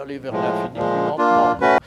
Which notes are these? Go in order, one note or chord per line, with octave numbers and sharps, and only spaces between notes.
A2 F3 G#3
A#2 F3 G#3
A#3 D4 F4
A3 C#4 F#4 B4